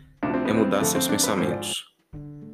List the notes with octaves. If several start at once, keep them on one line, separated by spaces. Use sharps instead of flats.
D2 C3 F3 D4
C4
B3
C4
F2 D3 F3 A3
C4
D4
B4
G#1 G#2 F3 C5
D5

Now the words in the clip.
é mudar seus pensamentos.